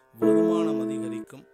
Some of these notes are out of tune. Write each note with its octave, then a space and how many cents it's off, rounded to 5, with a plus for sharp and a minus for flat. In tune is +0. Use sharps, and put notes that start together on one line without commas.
A3 -35 E4 -5